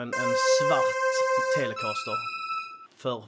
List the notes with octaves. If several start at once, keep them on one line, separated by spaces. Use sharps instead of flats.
C5
E6 D#7